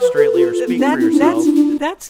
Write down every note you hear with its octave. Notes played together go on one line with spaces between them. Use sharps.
B4
A4
F4
B3
D4
C4
E4
D4
F4
E4
D4
D4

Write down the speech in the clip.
straightly or speak that, for yourself. That's that's